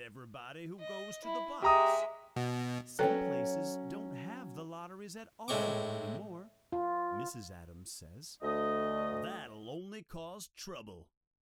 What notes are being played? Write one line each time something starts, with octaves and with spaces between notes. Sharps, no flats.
D#5
E4
G#3 G4 E5 A#5 D#6
B2
F#3 C#4 A4 B4 G5
A2 G#3 C4 C#6 D6
F4
D2 A3 D#5